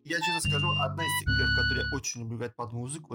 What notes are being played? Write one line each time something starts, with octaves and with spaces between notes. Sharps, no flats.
A5
G2 D3 F7
B5
C#2 G#2 C4 F#6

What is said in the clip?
Я честно скажу, одна из тех игр, в которые я очень люблю играть под музыку,